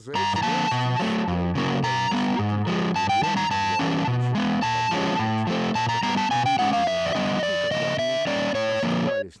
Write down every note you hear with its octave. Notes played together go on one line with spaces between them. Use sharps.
G2 A#5
A#5
D3 F3 A#3 A5
B2
F#3 A3
F2
C#3 F#3 A#3
B2 A#5
G3 B3
G#2
F3 G#3
G2 A5
G5
D#3 G3 A5
A#5
G2 A5
E3 G3 A#3 C#4
B2
G#3 B3
A#2 A5
F3 G#3 C#4
A2
F3 A3 C4
A#2 A5
A#5
G3 B3 A#5
A5
B2 G#5
G5
G#3 C#4 F#5
F5
F2 E5
D5
D3 G3 B3 D#5
F2 D5
C#3 F3 A#3 D#5
D3 E5
G3 A#3 C#4 D5
A2 C#5
F3 A#3